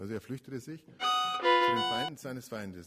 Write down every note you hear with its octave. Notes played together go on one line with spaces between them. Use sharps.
F#5 D#6
F4 B4
F#5